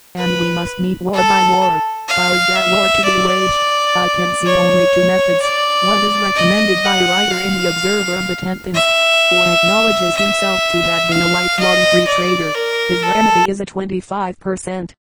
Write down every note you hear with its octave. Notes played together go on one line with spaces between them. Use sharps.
B4
A4
F5
E5
D5
C#5
D5
D#5
F#5
F5
E5
E5
F5
D#5
D5
A#4
A4